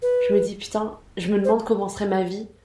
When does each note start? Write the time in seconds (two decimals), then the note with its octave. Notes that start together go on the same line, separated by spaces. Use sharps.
0.02 B4
1.45 C5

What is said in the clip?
je me dis, putain, je me demande comment serait ma vie